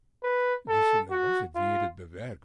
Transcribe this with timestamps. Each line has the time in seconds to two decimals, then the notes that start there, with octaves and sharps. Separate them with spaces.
0.23 B4
0.68 A4
1.11 F#4
1.55 F4